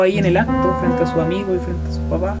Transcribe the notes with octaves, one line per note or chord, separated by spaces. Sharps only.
D#2 E3
C4
B3
D#2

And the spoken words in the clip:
ahí en el acto, frente a su amigo y frente a sus papás,